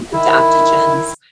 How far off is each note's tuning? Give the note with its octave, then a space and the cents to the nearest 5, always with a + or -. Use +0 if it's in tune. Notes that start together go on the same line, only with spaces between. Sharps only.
D#3 +0 E4 +0